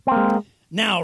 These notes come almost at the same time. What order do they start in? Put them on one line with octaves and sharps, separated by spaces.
C4 A#3 G#3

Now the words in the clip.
Now,